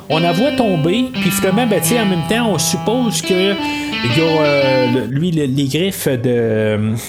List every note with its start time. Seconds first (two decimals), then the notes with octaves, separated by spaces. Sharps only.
0.11 C4
1.15 G3
1.49 E3
1.85 E3
3.24 E4
3.58 D4
3.92 A3
4.10 D4
4.27 D4
4.44 E4
4.61 D4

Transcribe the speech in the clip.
On la voit tomber, puis finalement, ben, tu sais, en même temps, on suppose que il y a euh, lui le- les griffes de,